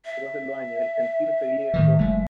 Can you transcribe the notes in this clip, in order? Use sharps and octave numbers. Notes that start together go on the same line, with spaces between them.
E5
A2 D#3 E3
F#1 G#3 A3